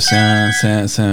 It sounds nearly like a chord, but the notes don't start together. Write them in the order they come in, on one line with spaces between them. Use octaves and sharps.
G6 F#5 B6 G#6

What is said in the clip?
c'est un, un,